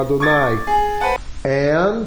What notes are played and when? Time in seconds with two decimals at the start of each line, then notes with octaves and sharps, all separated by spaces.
0.20 C#6 D6 G#6 A6
0.67 G#4
1.00 B4 C5 F#5 A5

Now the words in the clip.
Adonai and